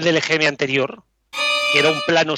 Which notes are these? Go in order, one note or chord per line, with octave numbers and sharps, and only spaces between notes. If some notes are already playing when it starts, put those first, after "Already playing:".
D5 D#6